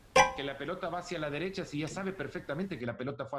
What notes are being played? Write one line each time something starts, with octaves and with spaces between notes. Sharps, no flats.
C5 G5 G#5 B5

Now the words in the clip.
que la pelota va hacia la derecha si ya sabe perfectamente que la pelota fue